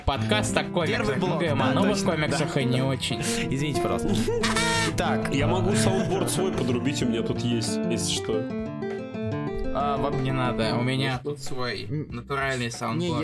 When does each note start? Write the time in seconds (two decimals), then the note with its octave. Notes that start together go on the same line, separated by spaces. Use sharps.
0.16 A2
0.32 C4
0.48 G3
0.64 E3
0.81 A2
0.97 C4
1.14 G3
1.30 E3
1.46 A2
1.63 C4
1.79 G3
1.96 E3
2.11 E3
2.28 E3
2.44 F4
2.61 A#3
2.76 E3
2.94 E3
3.10 F4
3.25 A#3
3.42 E3
3.58 E3
3.74 F4
3.92 A#3
4.08 A2
4.25 A2
4.41 A3
4.57 E3
4.73 A2
4.90 A2
5.05 A3
5.22 E3
5.38 A2
5.55 A2
5.71 A3
5.87 E3
6.04 A#2
6.20 D4
6.37 A3
6.53 F3
6.70 A#2
6.86 D4
7.02 A3
7.18 F3
7.35 A#2
7.51 D4
7.68 A3
7.83 F3
8.00 D3
8.16 G4
8.33 C4
8.50 A3
8.66 D3
8.82 G4
8.98 C4
9.14 A3
9.32 D3
9.47 G4
9.64 C4
9.80 A3
9.96 D3
10.12 G4
10.29 E4
10.45 A3
10.62 D3
10.78 G4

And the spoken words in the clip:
Подкаст о комиксах. Первый блок, говорим да, о новых точно, комиксах и не очень. Извините, пожалуйста. Итак. Я а, могу soundboard свой подрубить, у меня тут есть, если что. а, во- Не надо, у меня тут свой натуральный Не, soundboard.